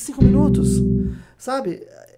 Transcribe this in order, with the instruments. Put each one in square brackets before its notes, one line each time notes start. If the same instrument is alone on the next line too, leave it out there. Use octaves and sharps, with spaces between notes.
[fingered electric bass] C2 B2 F3 G3